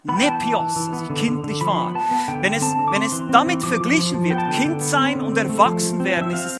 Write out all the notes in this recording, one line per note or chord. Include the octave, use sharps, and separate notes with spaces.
B3 B5
G5
E3 A5
E3
E3
E3
B3
D3
D3
D3
F3 B5
C6
B3 B5
B3 A5
B3
D3 G5
D3
C4 A5
D3
D6
C4 C6
E3
C4
E3
F3 D6
F3
F3
F3
B3 G5
A5
D3 G5
D3
B3
C4
D3
C4
A3
F3
F3
C4
F3 E5
C4 F5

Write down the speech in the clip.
Nepios, als ich kindlich war. Wenn es, wenn es damit verglichen wird, Kind sein und erwachsen werden, ist es